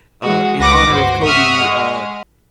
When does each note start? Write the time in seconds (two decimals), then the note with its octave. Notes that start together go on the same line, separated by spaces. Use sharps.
0.23 E3 G#3 F#4
0.59 C#2 B4 F#5 D6 A#6
0.88 G1 F#4 C5
1.25 E5 F#5 C#6 D#6 F6
1.62 G#3